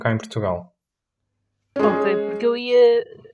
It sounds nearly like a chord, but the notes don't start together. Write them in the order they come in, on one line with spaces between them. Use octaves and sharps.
C#4 G#3 G#4